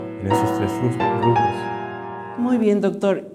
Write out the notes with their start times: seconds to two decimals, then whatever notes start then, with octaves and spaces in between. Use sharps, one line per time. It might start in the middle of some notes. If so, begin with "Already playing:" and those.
Already playing: A2 F#3 B3
0.30 A2 F#3 B3 A#5
1.00 A#2 G3 A#3 A5
1.23 A#5
1.36 G#5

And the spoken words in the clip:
en esos tres rubros. Muy bien, doctor.